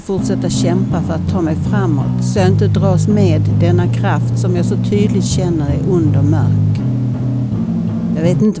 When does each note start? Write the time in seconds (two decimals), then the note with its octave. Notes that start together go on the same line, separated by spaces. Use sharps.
0.18 B2 G#3 C4
0.54 B2 G#3 C4
0.90 F#2 D3 F3 G#3
1.27 F#2 D3 F3 G#3
1.64 B2 F#3 B3
2.00 B2 F#3 B3
2.37 G#2 D#3 G#3
2.73 G#2 D#3 G#3
3.10 G#2 D#3 G3 B3
3.48 G#2 D#3 G3 B3
3.83 A#2 F3 G#3 C#4
4.21 A#2 F3 G#3 C#4
4.57 A#2 F#3 B3
4.94 A#2 F#3 B3
5.30 E2 C3 D#3 F#3
5.68 E2 C3 D#3 F#3
6.04 G#2 D#3 G3 B3
6.40 G#2 D#3 G3 B3
6.77 B2 G#3 C#4
7.14 B2 G#3 C#4
7.51 A2 F3 A#3
7.87 A2 F3 A#3
8.24 C3 D#3 G#3